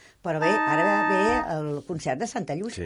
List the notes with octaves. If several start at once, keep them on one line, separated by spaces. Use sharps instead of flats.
D#4 A5